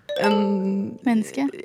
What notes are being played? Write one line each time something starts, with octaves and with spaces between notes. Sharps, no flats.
D5
C5
A5
A4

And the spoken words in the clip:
enn Menneske.